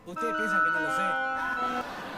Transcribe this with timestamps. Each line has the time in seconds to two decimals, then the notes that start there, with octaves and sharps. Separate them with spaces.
0.16 D#4 E6
0.34 F#6
0.51 E6
0.68 F#6
0.75 D#4
0.87 C4
1.57 B3 E6